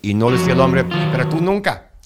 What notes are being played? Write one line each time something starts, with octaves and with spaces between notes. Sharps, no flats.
F2 D#3 F#3 F#4
D#3 F#3 F4